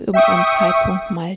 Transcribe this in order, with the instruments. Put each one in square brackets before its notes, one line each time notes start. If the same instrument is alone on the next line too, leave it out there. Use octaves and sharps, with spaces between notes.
[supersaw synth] E5 G5 C#6 D#6